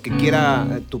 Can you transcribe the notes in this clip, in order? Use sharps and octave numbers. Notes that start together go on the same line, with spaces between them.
A2 C#3 B3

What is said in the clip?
que quiera tu